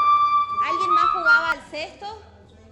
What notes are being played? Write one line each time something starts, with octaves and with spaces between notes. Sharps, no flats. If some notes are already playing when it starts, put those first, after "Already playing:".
Already playing: D6
C#6
D6
D#6
E6
F6